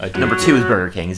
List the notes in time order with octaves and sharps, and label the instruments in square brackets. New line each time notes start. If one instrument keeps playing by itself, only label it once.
[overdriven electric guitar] F#3